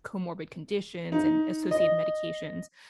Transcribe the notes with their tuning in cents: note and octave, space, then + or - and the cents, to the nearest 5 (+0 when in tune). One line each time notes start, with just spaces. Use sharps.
D#4 +10
D#5 -10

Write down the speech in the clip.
comorbid conditions, and associated medications,